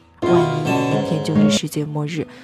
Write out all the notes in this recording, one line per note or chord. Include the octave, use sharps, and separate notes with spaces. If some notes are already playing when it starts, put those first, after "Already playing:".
E2 B2 B3 F4
B2 D3 C#4 A5
G#2
G#3 C#5 F5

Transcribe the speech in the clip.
：“万一明天就是世界末日，